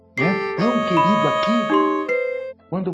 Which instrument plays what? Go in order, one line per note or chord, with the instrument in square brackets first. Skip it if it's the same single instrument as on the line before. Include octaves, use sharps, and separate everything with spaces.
[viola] G4 A4 [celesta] C7
[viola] C#5 D#5
[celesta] B5
D#4 G4 C6
[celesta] B4 C7 [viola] C5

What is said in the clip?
né, tão querido aqui, quando